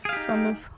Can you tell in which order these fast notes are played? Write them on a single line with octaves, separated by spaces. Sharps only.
G#4 F5 G4 D#4